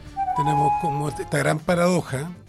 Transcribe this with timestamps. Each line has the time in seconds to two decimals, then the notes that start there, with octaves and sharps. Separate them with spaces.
0.17 G5
0.26 F#5
0.35 B5
0.45 G#5